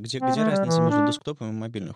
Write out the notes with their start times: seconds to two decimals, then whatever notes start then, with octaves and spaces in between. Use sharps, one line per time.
0.20 C4
0.35 A3
0.51 G3
0.66 E3
0.90 D4